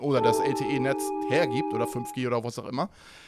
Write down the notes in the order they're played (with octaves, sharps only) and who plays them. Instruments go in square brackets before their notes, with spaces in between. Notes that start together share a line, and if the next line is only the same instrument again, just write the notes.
[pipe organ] D#4 G4 G#5 [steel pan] A4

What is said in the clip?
oder das LTE-Netz hergibt oder 5G oder was auch immer.